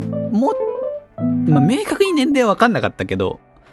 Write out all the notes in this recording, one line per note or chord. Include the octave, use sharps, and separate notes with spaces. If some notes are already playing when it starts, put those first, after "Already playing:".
Already playing: A2 E3 A3 C4
D5
C5
A4
B4
C5
D5
A2 E3 B3 E5
F#5
D6
C6